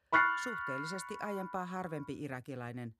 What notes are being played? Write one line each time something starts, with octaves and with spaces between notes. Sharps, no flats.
B5 C#6 F6 F#6 A6 C7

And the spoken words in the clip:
Suhteellisesti aiempaa harvempi irakilainen